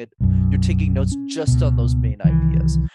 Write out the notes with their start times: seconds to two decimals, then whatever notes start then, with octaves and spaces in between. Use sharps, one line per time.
0.20 B1 F#2
1.12 C#4
1.47 C#2 B2
2.24 C2 D#3 E3